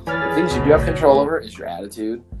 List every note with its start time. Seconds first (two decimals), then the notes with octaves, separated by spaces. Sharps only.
0.07 E3 B4 C#5 D5 G#5 B5 F6 A6
0.22 G#4
0.51 D2 B2
1.07 A3 D4 G4 B4